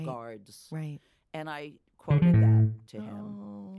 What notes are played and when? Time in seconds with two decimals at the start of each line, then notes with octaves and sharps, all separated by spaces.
2.10 D3
2.22 F3
2.34 A2